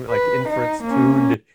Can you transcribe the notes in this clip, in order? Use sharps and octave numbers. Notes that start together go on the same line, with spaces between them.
B4
D#4
A#3 C#4